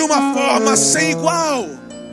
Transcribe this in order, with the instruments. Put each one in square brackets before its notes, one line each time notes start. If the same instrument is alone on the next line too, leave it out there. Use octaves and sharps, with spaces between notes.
[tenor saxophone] C#4
B3
A3
C#3
E3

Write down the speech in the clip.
uma forma sem igual.